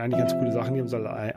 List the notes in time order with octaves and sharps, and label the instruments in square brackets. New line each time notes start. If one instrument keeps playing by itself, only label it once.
[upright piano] C3 F3 E5